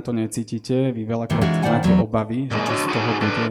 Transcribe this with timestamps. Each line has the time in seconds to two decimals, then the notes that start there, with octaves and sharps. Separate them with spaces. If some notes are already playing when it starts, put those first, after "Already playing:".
1.30 D#2 G#2 C3 D#3 E3
1.41 E3 G#3 C#4 D#4 F4 F#4
1.62 A2 D#3 C5 D5 F#5 G#5
1.83 E2 F#3 B3 C#4
2.51 A#2 G3 G#3
2.69 D3 F#3 F#4 D#5
2.89 D#4 F#4 G#4 F#5
3.22 A2 D4 A4 B4